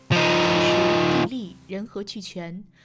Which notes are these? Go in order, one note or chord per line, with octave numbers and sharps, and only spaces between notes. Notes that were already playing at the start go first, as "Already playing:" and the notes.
F3 D#4